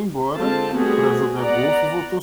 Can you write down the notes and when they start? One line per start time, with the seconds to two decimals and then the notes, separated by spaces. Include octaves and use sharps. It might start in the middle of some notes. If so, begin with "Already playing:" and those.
0.34 D3 G#3 C4 F4 C5 A5
0.75 G3 A3 B3 C4 F#4 G#4
1.37 B3 D5 F#5 A#5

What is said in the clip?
embora para jogar golfe e voltou